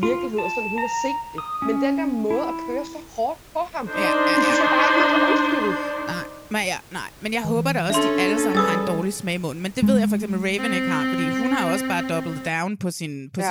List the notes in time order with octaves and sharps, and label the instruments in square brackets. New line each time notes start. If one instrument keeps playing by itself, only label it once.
[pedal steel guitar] F4
A5
A#5
D#6
C#4
E4
[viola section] D4 D#4 C5 C6
[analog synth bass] E3
[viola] C#4 A4 [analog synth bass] D4 [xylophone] E5 C6
[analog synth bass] G3 [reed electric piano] G4 G#4 B4 [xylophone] D#6 E6 A6
[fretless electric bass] G#3
[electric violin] C4